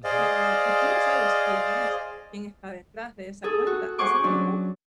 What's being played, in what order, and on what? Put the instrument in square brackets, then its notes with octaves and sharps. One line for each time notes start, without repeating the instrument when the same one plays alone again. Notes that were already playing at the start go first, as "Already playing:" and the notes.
[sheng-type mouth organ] G#4 C5 D5 D#5 F5
[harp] G#4 A4
F#4
C5 F#5 G#5 C#6 D6
F#3 C#4 D4